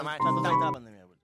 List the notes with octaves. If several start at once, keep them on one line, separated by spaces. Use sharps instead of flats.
C3 D#3 G3 A#5 C6
B5 C#6